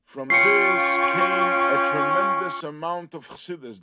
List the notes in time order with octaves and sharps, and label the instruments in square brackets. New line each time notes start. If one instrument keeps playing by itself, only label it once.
[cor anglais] C#4 [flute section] F4 G5 C#6 [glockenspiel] C7 C#7